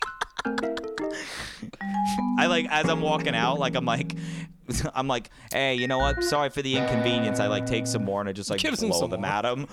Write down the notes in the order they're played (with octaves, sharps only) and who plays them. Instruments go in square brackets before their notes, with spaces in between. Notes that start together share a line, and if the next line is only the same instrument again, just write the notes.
[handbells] C6 E6 F#6
A3 C4 A#4 G#5 F6 G6
E4 A#4 E5 F5
A4
D#4 G4 D#5
[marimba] G3
G#5
B3
[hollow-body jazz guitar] E3 F#3 A#3 C#4 G#4 A#4
[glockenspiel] A#6
[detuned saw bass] A#1 [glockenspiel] F#6
[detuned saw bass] F4
[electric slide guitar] A#2 C4 B4 D#5 F#5